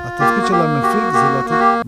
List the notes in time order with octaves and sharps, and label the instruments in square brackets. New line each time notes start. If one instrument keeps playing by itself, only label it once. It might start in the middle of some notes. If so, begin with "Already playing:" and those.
Already playing: [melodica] F4
A#3 G4
F#4
A#3 G4
F#4 G4
A#3 G4
A#3
F#4
G4